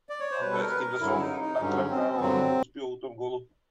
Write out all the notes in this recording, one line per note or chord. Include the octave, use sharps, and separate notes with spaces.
D5
C#5
C5
B2 G3 B4
A4
A#4
B4
A#4
G2 D3 F#3 E4
D#4
D#4
G2 D3 F#3 C#4
C4
B3
G2 D3 F#3 C4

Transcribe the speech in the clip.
Tako je, s tim da se on na kraju krajeva i uspio u tom golu